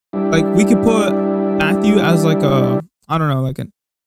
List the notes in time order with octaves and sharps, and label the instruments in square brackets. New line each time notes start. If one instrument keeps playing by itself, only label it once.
[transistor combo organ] G3 D4 E4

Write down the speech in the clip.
like we could put Matthew as like a I don't know, like an